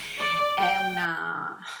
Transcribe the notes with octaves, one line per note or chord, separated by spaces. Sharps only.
D5
G5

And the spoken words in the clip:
è una,